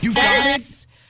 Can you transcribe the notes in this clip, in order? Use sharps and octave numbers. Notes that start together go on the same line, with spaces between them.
C#4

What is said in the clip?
You've got is-